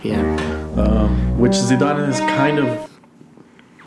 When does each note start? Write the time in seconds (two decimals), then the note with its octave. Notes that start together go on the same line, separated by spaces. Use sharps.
0.11 D#2
0.71 B1
1.38 G3
2.11 D#4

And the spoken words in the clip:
Yeah. which Zidane has kind of